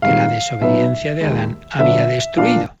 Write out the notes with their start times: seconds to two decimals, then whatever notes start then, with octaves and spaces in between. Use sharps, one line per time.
0.02 G#2 D#3 G3 C4 F5
0.61 B2 F#3 B3 D#4 E5
1.21 D#2 D#3 G#3
1.79 D3 F#3 B3 D4 F4 E5
2.37 A#2 F3 A#3 D4 F4 F5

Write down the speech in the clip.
que la desobediencia de Adán había destruido.